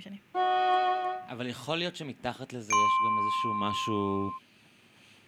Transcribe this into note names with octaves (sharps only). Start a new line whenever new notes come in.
F#4 D#5
C6 D7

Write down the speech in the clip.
שנים. אבל יכול להיות שמתחת לזה יש גם איזשהו משהו